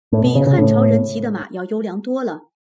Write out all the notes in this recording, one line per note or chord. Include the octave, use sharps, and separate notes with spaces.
A2
B2
C#3
C#3
A2